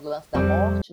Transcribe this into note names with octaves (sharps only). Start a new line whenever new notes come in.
F2 C3 G3 C4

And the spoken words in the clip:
do lance da morte,